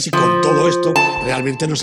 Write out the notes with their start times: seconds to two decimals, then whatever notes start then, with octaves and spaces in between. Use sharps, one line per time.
0.13 F3
0.96 A5